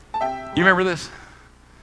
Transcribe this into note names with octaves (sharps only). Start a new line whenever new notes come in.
A5
C3 E5 G5
G3